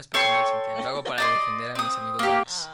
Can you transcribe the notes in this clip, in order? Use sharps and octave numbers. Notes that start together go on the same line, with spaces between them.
A4 C#5 G5 C6
D5 D#5 C6
C4 D#6
A#3 G4